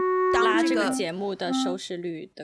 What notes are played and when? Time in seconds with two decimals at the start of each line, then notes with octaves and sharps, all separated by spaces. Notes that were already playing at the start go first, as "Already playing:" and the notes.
Already playing: F#4
0.54 E4
0.84 C4
1.45 C4